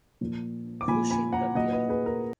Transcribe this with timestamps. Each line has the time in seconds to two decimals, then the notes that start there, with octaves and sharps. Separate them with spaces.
0.21 A#2 F3 A#3
0.81 D6
0.88 A#2 F3 A#3 G#5 B5
1.10 G#5 B5
1.33 F#5 A#5
1.55 A#2 F#3 A#3 D#5 F#5
1.72 B4 D#5
1.89 G#4 B4
2.06 A#4